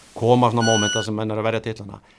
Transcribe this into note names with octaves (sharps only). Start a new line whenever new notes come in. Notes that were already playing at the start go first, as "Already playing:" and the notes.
F#6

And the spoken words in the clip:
koma svona mómenta sem menn er að verja tillana